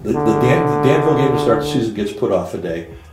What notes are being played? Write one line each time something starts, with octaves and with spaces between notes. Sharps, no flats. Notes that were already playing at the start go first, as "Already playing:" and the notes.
D3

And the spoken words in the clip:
The, the, Dan, the Danville game to start the season gets put off a day.